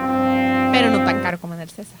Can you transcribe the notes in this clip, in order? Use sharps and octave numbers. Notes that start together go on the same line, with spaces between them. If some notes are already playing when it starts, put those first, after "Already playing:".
Already playing: G2 F3 C4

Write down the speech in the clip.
Pero no tan caro como en el César.